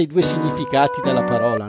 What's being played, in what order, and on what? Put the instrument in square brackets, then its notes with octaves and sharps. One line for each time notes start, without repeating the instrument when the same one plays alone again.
[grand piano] D3 G#3 B3 D#4 F#4 [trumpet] B4
[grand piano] F#3 B3 D4 F#4 [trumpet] D5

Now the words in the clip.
i due significati della parola,